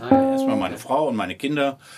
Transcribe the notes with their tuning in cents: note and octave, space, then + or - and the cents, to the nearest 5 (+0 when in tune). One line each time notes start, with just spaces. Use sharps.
C4 +40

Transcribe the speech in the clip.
Ah, ja. Erstmal meine Frau und meine Kinder.